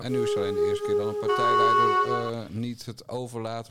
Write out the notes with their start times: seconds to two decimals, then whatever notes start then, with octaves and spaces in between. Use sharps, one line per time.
0.09 G#4
1.29 F#4